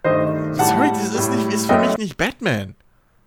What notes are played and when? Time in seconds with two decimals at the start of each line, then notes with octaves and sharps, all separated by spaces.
0.04 G2 D#3 A3 C5 D#5
0.59 A2 G3 F#5 A5
1.15 A2 G3
1.69 F#2 F#3 A3 D#5 G5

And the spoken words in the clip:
Sorry, das ist, nicht, ist für mich nicht Batman.